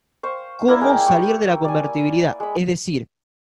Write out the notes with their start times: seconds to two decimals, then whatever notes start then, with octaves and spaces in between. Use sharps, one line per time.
0.23 C5 F5 C#6
0.68 A#3 E4 D5
0.81 G#3 A#4 G5
1.06 G4 C#6 D6
1.64 D5 G#5
2.40 G#3 B5